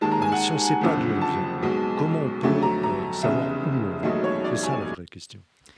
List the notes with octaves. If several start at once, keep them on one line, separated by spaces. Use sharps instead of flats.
D#2 D#3 G#3 A5
A#5
G#5
F#5
F#1 F2 D3 F3
A5
B1 B2 G#3
F2 D3 F#3 A3
A#5
A#5
F1 E2 C#3 E5
E1 D#2 D#3 F#3 A3 D#5
C#5
D5
G#5